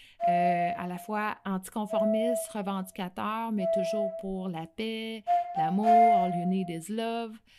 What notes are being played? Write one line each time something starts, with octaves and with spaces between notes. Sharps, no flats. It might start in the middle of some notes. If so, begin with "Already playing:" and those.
F5
E5
E5
F5
G5
F5